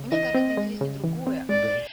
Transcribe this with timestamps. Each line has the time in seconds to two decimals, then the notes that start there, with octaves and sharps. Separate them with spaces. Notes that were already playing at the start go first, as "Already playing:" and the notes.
Already playing: C#3
0.12 E3 D#5
0.35 C4
0.57 G#3
0.81 C#3
1.04 E3
1.27 C4
1.49 G#3 D5